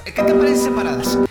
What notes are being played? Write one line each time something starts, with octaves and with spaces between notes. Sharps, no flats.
A#2 G3 B3 D#5
A#2 G3 B3